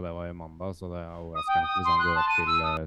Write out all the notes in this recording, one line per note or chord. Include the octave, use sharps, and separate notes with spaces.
D#6
G5
D#6
C6
F#6
A5
D#7
E6
D#6